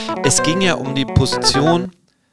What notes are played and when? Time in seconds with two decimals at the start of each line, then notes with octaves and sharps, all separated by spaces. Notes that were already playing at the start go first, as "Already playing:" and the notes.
Already playing: A3
0.09 E4
0.16 F#3
0.24 B4
0.38 B2 C5
0.63 B2
0.86 A3
1.08 F#3
1.32 B2 B4
1.44 A4
1.54 B2 G4
1.67 F#4